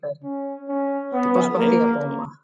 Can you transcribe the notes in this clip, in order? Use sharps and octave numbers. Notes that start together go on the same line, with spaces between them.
C#4
C#4
B3
A#3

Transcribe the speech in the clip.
Twitter. την Προσπαθεί παλεύει. ακόμα. τώρα.